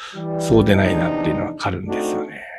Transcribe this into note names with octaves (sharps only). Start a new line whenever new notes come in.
E3 G3
E2 C3 F3 D4 D#4
A3 C4 D4 D#4 F#4